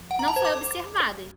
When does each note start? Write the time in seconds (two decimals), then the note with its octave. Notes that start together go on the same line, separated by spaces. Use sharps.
0.11 F#5
0.19 A#5
0.28 A5
0.36 C5
0.45 D6